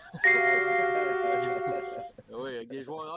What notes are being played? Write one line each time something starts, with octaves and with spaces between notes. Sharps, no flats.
F#4 G4 F5 A#6 C7